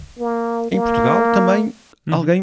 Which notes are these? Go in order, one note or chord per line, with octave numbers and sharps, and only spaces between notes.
A#3
A#3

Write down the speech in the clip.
em Portugal também alguém